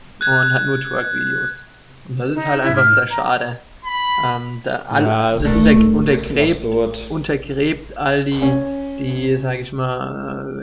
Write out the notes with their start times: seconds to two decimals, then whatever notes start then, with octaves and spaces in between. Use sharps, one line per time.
0.21 F#6 G#6
2.35 D#4
2.63 E4
2.76 F6
3.11 A#5
3.85 B5
5.45 A3 D4 A#4
8.42 C#4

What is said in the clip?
und hat nur Twerk-Videos. Und das ist halt einfach mhm. sehr schade. Ähm, da all, ja, das, das unter, untergräbt, untergräbt all die, die, sage ich mal,